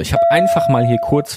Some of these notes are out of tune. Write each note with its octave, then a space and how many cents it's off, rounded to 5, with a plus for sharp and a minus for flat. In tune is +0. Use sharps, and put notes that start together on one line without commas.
E5 +45